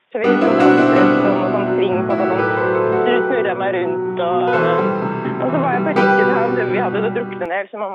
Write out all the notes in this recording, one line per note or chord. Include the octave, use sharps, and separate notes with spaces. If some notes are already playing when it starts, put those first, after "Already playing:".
G3 B3 D4
C4 E4
B2
D4 F#4
B2
C4 E4
G3 B3 D4
G3
B2
F#3
A2
E4
A2 F#4
G4
A4
F#3 G4 B4
B4
A4 C5
F#3
A4 C5
A2
F#4 A4
F#3 G4 B4
B2
B2
F#3
F#3
B2
B4
E3 A4 C5
G3
C3
C3
E3
G3
G3 G4 B4
B2
B2
G3
G3
B2